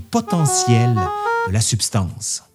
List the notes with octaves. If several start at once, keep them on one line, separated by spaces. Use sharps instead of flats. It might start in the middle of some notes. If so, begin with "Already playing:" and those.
G#4
G#4
F#4
F#4
G#4
A#4